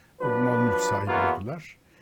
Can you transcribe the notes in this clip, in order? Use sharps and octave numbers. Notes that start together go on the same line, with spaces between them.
F3 F#3 D4 B4
E2 E3 A#3 B3 F4 F#4